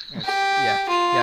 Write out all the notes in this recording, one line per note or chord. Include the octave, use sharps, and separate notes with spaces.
G4
F4